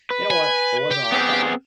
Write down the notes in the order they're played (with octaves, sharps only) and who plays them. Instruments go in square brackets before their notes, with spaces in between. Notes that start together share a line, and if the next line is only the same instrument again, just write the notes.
[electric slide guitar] B4
[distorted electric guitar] G#5
G4
[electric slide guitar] B3 C4 G#4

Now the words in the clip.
you know what? It wasn't all bad.